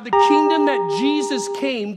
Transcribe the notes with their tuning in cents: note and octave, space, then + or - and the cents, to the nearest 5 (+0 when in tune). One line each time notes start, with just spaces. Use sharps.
G4 +35 A#5 +0